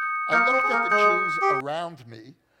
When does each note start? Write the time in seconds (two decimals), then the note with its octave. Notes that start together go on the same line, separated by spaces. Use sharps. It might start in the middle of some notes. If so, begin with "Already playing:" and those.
Already playing: D#6 G6 C#7
0.32 A#3 A#4 D#6 G6 C#7
0.52 C4 C5
0.64 G#4
0.72 A#3 A#4
0.91 G#3 G#4 D#6 G6 C#7
1.41 G4